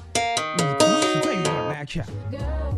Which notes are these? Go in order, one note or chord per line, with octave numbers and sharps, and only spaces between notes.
A#3
D#3
C#3
D#4
F#3
D#4
F2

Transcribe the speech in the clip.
舞姿实在有点难看